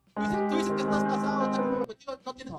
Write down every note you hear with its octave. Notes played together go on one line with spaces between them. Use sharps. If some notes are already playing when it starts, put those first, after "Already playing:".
G#3
G4
C4
D#3
G#3
C4
G#3
C4
B3